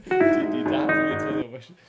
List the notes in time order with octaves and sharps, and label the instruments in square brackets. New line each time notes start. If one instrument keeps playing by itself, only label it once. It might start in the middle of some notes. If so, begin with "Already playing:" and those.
[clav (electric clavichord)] F#4
[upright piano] G#2 [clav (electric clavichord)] E4
[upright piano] G#3
G#1
[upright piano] D#3 [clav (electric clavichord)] D#4
[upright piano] G#2